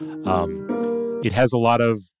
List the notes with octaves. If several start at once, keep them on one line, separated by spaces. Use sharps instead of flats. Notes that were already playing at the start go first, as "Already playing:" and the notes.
Already playing: D#3
G3
A#3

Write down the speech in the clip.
Um, it has a lot of,